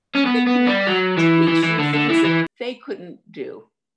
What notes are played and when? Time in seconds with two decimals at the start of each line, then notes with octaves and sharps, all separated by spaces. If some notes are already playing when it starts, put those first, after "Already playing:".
0.15 C#4
0.25 B3
0.46 B3
0.67 G3
0.87 F#3
1.18 E3
1.47 E3
1.63 E3
1.78 D3
1.94 D3
2.09 E3
2.24 E3